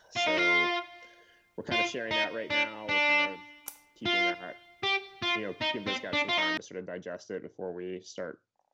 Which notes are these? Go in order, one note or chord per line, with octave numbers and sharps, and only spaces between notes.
F4
D#4
F4
F4
D#4
D4
D4
F4
G4
F4
D#4
C4
D4
F4
D#4